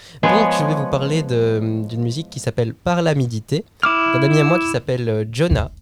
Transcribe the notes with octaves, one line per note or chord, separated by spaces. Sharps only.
F3 G#3 B3 G#4 C#5
E4 D6 F6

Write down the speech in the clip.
Donc, je vais vous parler de- d'une musique qui s'appelle Par la Midité, d'un ami à moi qui s'appelle euh, Jonah.